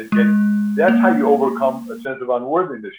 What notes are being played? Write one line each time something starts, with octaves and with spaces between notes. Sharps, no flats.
G#3
A#3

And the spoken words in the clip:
And, and that's how you overcome a sense of unworthiness.